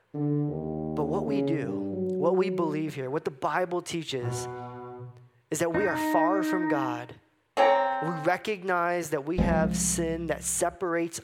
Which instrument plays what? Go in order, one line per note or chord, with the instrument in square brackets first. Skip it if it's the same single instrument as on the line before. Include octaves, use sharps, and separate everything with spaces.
[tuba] D3
D#2
C#3
G2
F#3
[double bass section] B2
[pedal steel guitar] D#4
[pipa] C4 C#5 G5 A#5
[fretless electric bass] C2 F3 G#3